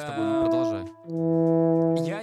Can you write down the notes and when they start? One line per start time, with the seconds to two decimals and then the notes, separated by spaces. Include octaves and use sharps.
0.17 E4
1.07 E3